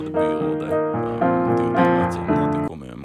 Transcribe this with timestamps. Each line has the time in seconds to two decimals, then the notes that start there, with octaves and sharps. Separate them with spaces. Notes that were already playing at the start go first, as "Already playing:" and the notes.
Already playing: D#3
0.14 A#3 D#4
0.41 D#3
0.68 A#3 D#4
0.94 A#2
1.21 F3 C4 F4
1.48 A#2
1.74 F3 C4 F4
2.00 F2
2.28 D3 A3